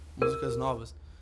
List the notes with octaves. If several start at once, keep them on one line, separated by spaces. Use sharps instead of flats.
A#4